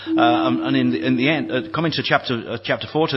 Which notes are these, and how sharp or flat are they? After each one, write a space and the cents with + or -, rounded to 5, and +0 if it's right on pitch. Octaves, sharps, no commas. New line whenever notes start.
E4 -35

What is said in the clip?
uh, and in the, in the end, uh, coming to chapter, uh, chapter 4 to